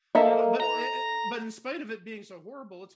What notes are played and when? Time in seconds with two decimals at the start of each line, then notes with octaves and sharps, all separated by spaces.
0.15 A#3 A4 D#5 E5
0.60 A#5